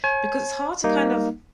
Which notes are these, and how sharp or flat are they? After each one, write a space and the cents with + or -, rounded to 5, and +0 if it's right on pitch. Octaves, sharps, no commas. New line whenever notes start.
C#5 -30 G#5 +35
G3 +0 A#3 +0 D#4 +0